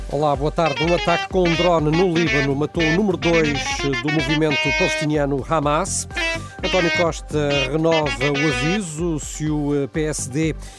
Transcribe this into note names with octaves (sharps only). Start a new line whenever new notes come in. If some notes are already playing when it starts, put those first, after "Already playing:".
C5
A#4
A4
G#4
G4
D4
D#4
C#4
A#3
A3
A3
A#3
A3
A#3
C4
C#4
F4
F4
F#4
E4
D4
D#4
F4
E4
D#4
D4
D#4
D#4
D4
C#4
B3
B3